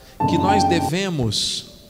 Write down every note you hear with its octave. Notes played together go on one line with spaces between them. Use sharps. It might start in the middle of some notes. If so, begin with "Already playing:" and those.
F#1 F#2 D3 A5
G5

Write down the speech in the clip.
que nós devemos